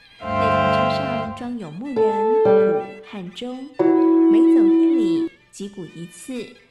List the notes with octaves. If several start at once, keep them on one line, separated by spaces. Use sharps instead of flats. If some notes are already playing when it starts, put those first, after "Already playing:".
D2 G2 C5 E5 F5 G5
A4
G3
F#3 E4